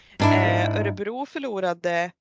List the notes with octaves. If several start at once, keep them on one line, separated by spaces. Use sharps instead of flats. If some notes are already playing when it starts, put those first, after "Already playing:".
G#2 D4 E4